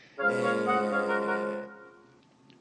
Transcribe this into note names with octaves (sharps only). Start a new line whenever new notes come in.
C#3 F3 G#3 C#5 F5
C#5 F5
D#5 F#5
C#3 F3 G#3 C#5 F5
F#4 A#4
F#4 A#4